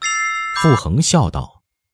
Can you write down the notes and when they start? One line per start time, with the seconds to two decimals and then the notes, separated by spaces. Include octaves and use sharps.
0.02 E6 A6 C7 F7
0.56 B5 D6 G6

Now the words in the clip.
傅恒笑道